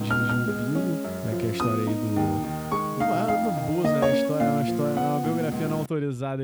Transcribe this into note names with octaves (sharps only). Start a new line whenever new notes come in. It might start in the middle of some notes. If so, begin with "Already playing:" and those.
Already playing: C#2 D#4
F6
B2
F6
G#3
C#4
F#2
F3
B3 D#6
D#4
D#2
D#3
G#3 C#6
D#4 F5
F2 F5
D#3
A#3 D#5
C#5
C#4
A#2 F5
F3
B3 F#5
A#2
C#2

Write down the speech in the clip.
dirigiu o Bingo, né? Que é a história aí do. Do, do Bozo, né? A história, uma história, uma biografia não autorizada